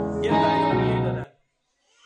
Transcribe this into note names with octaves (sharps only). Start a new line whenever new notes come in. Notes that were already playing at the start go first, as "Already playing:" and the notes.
Already playing: E2 C#3 G#3
G#2 E3 G#3 C#4 D#4
C#2 B2 F#3